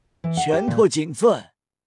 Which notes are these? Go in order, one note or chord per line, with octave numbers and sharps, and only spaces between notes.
E3
F#5
G4
A#2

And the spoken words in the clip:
拳头紧攥，